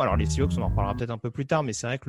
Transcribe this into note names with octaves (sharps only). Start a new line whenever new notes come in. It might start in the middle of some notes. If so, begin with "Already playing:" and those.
D#2
F2
G#1
B2